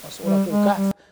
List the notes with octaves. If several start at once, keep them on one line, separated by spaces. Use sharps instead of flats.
G3
G#3
G3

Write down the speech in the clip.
وسورة الكهف